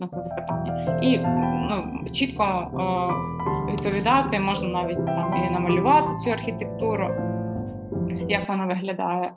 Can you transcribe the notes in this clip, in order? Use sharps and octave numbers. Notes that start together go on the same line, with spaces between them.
E1 D5 F5
E5 G5
E2 B2 E5 G5
D5 F5
E1 C5 E5
C5
E2 B2 F5 A5
A5
G5 B5
D2
C3 F3
D2
C3 F3
E1 B5 D6
B5
D2 D3 G3 A5 C6
E1
D2 D3 G3
C5
E2 B4 D5
C5 E5
C3 E3 G3
E5 G5
C6
E2 G5 B5
C3 E3 G3 B5 D6
A1 A5 C6
G5 B5
A2 F3 C5 E5
B4 D5
A1 C5
D5
C5
A2 F3
G1
F2 E3 G3
B4
C5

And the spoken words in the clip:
на це запитання, і ну чітко відповідати можна навіть там і намалювати цю архітектуру як вона виглядає.